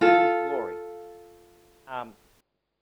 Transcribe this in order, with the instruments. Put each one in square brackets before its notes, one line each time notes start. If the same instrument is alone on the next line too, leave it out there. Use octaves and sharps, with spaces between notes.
[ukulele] F4 A4